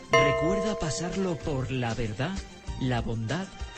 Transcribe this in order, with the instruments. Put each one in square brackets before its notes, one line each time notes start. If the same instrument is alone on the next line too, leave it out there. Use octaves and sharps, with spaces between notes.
[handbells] A#4 E5 C6 C7